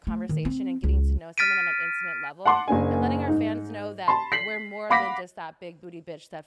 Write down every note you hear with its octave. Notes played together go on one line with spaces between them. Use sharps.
A3
D#3
C4
C#2
F6 A6 B6 D7 D#7
F#5 A5 C6 D6
F#1 A#3 D4 G#5
G#2 D#4
A5 B5 C6
B6 C7 F#7
F5 F#5 B5 D6 A#6 B6